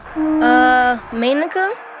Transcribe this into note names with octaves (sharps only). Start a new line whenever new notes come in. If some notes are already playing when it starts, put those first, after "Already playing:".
D#4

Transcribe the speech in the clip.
Uh, Menaka?